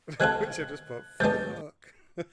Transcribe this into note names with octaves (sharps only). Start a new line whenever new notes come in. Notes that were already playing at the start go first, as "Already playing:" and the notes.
D#3 G#3 C4 F4 A4 F#6 G#6
G#2 D#3 G#3 B3 D4 G6 A6